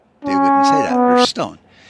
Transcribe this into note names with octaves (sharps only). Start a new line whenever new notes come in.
C#4
B3